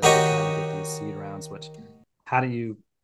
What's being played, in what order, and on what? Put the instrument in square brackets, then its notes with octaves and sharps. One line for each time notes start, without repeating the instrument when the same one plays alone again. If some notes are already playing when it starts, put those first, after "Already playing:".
[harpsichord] D#3 D#4 F#4 G4 C#5 D#5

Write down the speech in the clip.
as you're trying to get these seed rounds. Which, how do you,